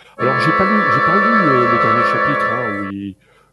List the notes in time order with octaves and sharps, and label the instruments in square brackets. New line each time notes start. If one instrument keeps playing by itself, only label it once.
[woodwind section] F2 G#3 B4 C#5 D5 E6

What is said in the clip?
Alors, j'ai pas lu, j'ai pas lu le, dernier chapitre hein, où il